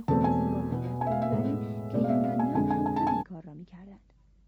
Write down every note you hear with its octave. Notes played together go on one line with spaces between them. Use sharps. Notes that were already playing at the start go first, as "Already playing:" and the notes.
E2 B2 A3 C4 A5
G#5
B2 B3
G#5
E5
F5
E5
A2 G#3 B3
B2 G#3 C4 D5
F5
E5
F5
G#5
F2 D3 G#3 G#5
G#5
G#5
A5
G#5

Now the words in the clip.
خود از این واقعیت پی می‌بریم که یونانیان هم همین کار را می کردند